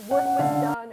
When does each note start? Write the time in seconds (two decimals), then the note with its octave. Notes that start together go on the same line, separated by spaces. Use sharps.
0.11 C#4 F#5
0.26 F#5
0.39 D3 F5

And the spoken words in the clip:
work was done